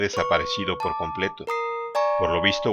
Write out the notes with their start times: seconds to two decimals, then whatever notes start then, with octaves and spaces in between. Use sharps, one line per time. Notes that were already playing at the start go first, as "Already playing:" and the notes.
0.13 B4 C#6
0.80 A5 D6
1.47 A#4 A#5 D#6 C7
1.95 D5 G#5 A#5 C#6